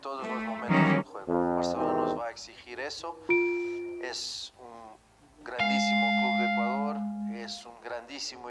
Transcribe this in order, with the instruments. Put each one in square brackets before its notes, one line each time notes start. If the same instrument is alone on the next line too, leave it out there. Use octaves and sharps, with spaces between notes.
[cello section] A3
D#3 E3 F#3 G3 A#3 C#4
[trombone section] F2
G#1 E2 C3 D#3 C4
[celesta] F4 D7
[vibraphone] G#3 [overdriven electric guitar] F5